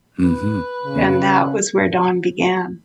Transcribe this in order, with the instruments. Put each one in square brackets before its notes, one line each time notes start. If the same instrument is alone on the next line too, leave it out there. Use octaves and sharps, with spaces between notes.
[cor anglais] B4
[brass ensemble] C#3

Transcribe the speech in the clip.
Mm-hmm. Mm-hmm. And that was where Dawn began.